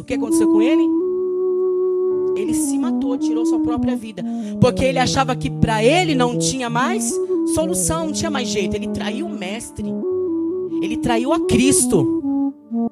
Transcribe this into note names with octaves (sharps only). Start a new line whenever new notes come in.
C#4
E4
F#4
D#4
C#4
B3
C#4
D#4
E4
D#4
B3
A#3
G#3
F#3
E3
D#3
E3
E3
D#3
B3
A#3
F#4
F#4
E4
F#3
E3
F#3
G#3
G#3
F#4
E4
F#4
E4
D#4
E4
E4
F#4
F#4
B3
E4
C#4
A#3